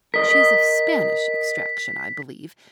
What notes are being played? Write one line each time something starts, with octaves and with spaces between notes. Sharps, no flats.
A#4 D#5 B6